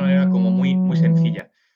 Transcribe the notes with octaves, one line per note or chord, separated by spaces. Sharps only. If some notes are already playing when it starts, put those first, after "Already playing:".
Already playing: F#3
E3